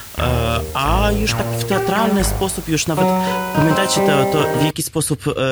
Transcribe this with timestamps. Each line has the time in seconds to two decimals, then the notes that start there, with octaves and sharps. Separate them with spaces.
0.18 D#2
0.85 A1
1.29 A#2
1.71 G4
1.95 G3
2.19 G#1
2.97 F#3
3.27 B4
3.54 D#4
3.70 C4
3.96 G3
4.39 D#3
4.54 D#3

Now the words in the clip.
e, a już tak w teatralny sposób, już nawet pamiętajcie to, to w jaki sposób e,